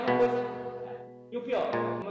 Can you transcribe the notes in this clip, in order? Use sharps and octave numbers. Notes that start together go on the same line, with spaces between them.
B2 G#3 B3
A#2 G#3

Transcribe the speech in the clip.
uma coisa e o pior, como